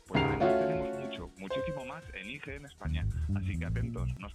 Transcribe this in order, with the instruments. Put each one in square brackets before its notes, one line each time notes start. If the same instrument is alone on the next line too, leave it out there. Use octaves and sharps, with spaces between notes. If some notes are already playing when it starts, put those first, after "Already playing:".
[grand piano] D#1 C#2 G#2 A#4 C7 F7
A3 C#4 F4 F#4 E5 F5
C5
[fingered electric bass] D#2
G#1
D#1
G2
F#2
E2
A1
A#2
B1